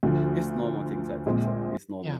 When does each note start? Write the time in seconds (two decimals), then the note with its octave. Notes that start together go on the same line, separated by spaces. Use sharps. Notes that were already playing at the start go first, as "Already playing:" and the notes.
0.03 D2 D3 F3
1.26 A#1 A#2 G#3 C4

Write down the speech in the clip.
it's normal things. I think so. It's normal Yeah.